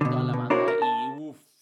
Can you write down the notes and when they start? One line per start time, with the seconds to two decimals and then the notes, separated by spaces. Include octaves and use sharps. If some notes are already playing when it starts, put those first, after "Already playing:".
0.01 B2 D3
0.33 B2
0.50 D4 E4 F#4 A#4 C5 C#5
0.68 A#4
0.82 A5